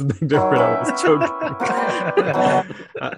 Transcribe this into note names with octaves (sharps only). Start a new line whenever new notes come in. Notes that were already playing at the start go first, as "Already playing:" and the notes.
D#3 F#3 E4
C#4 B4 E5 G5
A#3 F#4 C5
B4 D5 G5 C6
B2 F#3